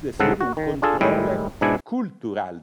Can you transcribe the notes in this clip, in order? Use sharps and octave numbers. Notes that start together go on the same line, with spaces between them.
C2 G#2 C#3 A4 F#5
F#4
D#3
D4 F4 G#4 A4
A2 D#3 G3 G#3 E4
G#2 B2 D4 E4 G#5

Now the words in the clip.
decir, un control cultural